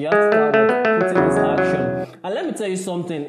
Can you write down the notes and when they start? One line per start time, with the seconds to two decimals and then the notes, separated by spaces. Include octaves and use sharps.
0.12 G#3
0.32 A3
0.54 A3
0.69 B3
0.85 A3
1.01 F#3
1.15 E2 C#3 F#3
1.36 G#3
1.58 F#3